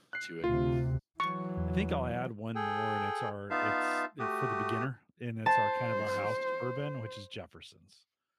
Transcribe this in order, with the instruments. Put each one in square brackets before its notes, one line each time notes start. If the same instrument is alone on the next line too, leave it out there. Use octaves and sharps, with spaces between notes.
[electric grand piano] F#6 C7
[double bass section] D2 C3 [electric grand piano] F4
[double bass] E3 F#3 [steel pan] C#6
[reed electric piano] E2
[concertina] G#4 A4 G5
B3 D#4 F4 E5 F5 A5
A3 F#4 G4 D#6
[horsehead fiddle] C5 [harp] A5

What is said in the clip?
to it. I think I'll add one more, and it's our it's it, for the beginner, and it's our kind of our house bourbon, which is Jefferson's.